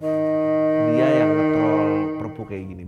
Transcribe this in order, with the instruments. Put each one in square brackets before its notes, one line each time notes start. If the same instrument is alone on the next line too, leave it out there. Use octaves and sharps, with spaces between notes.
[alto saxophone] D#3 [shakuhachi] D#5